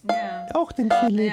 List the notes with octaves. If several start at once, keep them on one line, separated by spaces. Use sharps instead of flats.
F5
G3 B3 F5